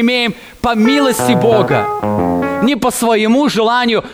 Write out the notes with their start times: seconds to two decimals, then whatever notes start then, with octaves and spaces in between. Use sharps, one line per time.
0.85 A4
1.19 B2
1.52 B2
1.71 G#4
2.03 G#2
2.18 F2
2.42 C#4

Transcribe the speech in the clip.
имеем по милости Бога не по своему желанию.